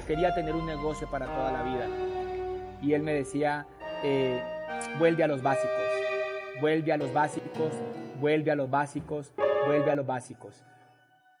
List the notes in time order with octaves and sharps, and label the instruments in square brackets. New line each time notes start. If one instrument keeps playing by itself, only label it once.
[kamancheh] F5
C6
[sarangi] D#3
F#4
[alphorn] G4
[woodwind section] A2 F3 A#5 [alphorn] D#4
[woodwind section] A#3 G5
[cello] G4 D#5
[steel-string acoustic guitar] D#4 E4 F#4 G#4 B4 C#5
C#5
F#3 A3 B3
G#2 B2 D3 D#3 A3 A#3
E4 F#4
[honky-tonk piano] G#4 C#5 D5